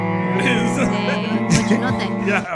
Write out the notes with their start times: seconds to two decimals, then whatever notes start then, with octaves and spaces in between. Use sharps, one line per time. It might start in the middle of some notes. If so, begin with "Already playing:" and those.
Already playing: A2 E3 F#3
0.27 B2
0.77 F#3 G#3
1.27 A#2 G3 A3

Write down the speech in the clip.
Eh, cochinote. Ya,